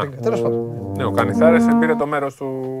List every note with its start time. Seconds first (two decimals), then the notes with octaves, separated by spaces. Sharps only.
0.18 A#2
0.76 G2
1.33 A#3